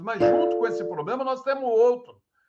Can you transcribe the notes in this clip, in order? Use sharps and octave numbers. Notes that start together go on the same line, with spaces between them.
F4 A4 D5